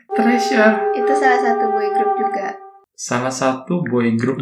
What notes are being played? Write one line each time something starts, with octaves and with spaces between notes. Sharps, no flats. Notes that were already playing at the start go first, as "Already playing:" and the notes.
G4 G#4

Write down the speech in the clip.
Treasure. itu salah satu boy group juga. Salah satu boy group.